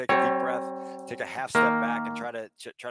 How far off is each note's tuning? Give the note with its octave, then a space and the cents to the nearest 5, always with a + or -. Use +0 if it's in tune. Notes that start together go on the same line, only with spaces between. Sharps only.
G3 -45 C4 +30 C#5 +0
D#3 +0 A#3 +0